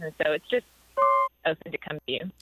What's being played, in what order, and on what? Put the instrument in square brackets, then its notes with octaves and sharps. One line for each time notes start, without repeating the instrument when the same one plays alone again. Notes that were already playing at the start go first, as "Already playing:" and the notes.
[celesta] C#5 D6 [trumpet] C6